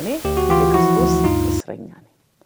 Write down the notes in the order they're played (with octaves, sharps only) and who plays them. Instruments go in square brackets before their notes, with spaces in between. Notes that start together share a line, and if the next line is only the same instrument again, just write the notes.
[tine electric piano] D2 G4
F#4
E3 F4 G4
F3 E4 F#4
D2
G2 D#4 F4